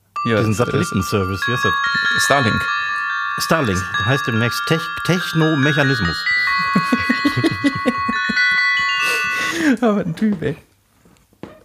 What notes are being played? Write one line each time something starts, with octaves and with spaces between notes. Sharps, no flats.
D6
D6
F6
F6
D6
D6
C#6 G#6
C#6 G#6
F6 A#6
A6
F6 G#6
A6
C#6
C#6
D6 G#6
D6
G6
G6
D6
D6
D6 G#6
D6
F6
F6
D6
D6
G#6
D#6 G6
D#6 G#6
F#6 G#6
F#6 A#6
D#6 A#6
D#6 B6
C#6 A#6
C#6
F#6
B6
F#6 A#6
C#6
C#6
C#6
C#6
F#6 A6
A#6
F#6 B6
C#6 B6
C#6 F#7
F7
D6 E7
D6